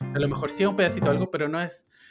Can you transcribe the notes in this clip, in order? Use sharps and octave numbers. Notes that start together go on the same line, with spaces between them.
C3 G3 F4
D4 A#4
G2 A3 A#3
B1 D3 G4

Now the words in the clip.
A lo mejor sí es un pedacito de algo, pero no es,